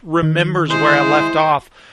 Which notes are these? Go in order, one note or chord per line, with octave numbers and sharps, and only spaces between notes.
D#3
G#3 E4 C5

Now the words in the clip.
remembers where I left off.